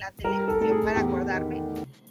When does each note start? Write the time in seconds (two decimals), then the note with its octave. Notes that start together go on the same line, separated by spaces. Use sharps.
0.24 G3 A#4
0.48 A4
0.60 A2 A4
0.71 G#4
0.96 E2 G4
1.31 D#3